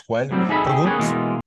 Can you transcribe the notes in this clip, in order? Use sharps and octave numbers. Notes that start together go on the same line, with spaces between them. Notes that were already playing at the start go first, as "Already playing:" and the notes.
A2 F#3 G3 C4
D#4 G#4 A4 E5 F5 B5
G4 G#4
A#3 C#4 G#4 B4 C#5
B2 E3 G#3 A#3 F4